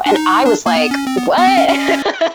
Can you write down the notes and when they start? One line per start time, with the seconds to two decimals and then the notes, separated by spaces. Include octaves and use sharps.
0.06 D4
0.16 D#4
0.46 D4
0.66 A#3
0.76 B3
0.91 C#4
1.07 C4
1.17 B3
1.38 B3
1.47 C4
1.57 C#4
1.68 C#4